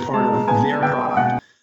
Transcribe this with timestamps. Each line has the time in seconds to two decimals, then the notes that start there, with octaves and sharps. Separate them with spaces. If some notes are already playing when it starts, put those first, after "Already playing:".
Already playing: B3 A#5
0.13 G#3 A5
0.48 B3 G#5
0.82 B3 G5
1.17 B2 F#5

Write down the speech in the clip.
part of their product.